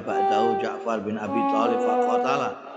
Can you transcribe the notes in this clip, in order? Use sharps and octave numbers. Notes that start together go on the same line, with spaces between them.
G4
C#4
B3